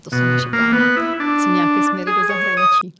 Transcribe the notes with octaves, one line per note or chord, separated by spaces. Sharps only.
B2
A#3
B3
E4
D4
G#4
C#5
D#6